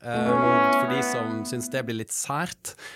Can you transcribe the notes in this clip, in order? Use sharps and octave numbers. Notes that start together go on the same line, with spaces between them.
A3
B3 C#4
B3 E4
B3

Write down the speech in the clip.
Um, for de som syns det blir litt sært,